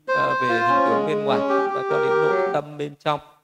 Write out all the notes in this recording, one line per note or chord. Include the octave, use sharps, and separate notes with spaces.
C5
C5
F4
C#4
G#3
G#3
C#4
G4
G4
A#4
G4
F#3